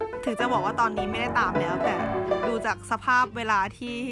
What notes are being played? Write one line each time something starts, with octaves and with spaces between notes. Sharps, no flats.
A4
B4
D5
F#2 B4 E5
D3
F#1
F#3
F#3 D5 F#5
A2
F#1
E2
D3 B4 E5
F#2
E5
A1 D5 F#5
A2
F#3
F#3 D5
B4 E5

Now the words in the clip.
ถึงจะบอกว่าตอนนี้ไม่ได้ตามแล้ว แต่ดูจากสภาพเวลาที่